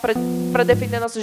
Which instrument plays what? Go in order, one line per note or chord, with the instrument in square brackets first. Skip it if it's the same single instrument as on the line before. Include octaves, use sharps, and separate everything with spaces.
[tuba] F3 [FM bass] B3
[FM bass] G#2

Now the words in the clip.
para defender nossos